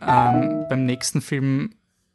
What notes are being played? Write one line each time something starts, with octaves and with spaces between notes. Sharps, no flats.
A5
G#5
F#5
D#3 E5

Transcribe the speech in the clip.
Ähm, beim nächsten Film,